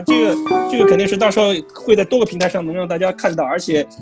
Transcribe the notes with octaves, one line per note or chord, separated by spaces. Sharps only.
D#4 C#6
F#4 D6
G4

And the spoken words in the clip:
这个这个肯定是到时候会在多个平台上能让大家看到，而且